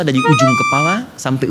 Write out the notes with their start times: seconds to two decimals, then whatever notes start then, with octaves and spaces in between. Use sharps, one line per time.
0.17 D#6
0.25 A#4
0.32 D#6
0.40 E5
0.47 D6